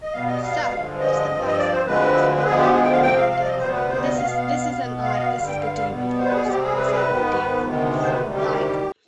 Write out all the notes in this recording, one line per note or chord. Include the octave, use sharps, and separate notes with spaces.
D#5
B2 G3 B3 F5
D#5
F5
G2 D3 F3 G#3
D#5
G2 F3 C4
D#5
D5
C5
D2 D3 F3 G#3 C4 B4
B4
D2 D3 F3 G#3 B3 G#4
G4
G#4
G5
F5
C3 F3 C4 G5
F5
F5
D5
D#5
D2 C3 G3 B3 C5
B4
C5
D#5
B2 B3 F5
B2 B3
F5
D#5
F5
G2 D3 G3 F5
G5
F5
F5
B2 G3 B3
C5
B4
G#4
C3 G3 C4 G4
G#4
B4
G#4
B4
G#2 D#3 B3
D2 C3 D#3 G#3 B3
C5
B4
D2 C3 D#3 G3
G4